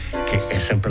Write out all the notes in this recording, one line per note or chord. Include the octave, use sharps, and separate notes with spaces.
C#4 D4 F4 B4 D5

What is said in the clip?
che è sempre